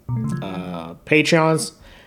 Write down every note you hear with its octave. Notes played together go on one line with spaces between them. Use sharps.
B2
A3
C#3
F3